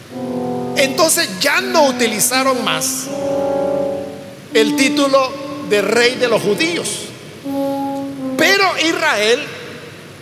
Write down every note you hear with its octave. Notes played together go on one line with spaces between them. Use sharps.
F2 C3 F3 B3
B3
C4
F#2 D3 G3 C#4
D4
D4
E2 C3 F3 G#3
C#4
C4